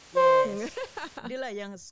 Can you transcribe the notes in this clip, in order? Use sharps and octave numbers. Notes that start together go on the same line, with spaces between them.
C5